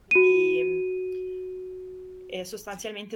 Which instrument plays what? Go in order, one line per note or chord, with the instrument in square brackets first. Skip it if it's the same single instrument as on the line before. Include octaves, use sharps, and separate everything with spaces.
[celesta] F#4 D#7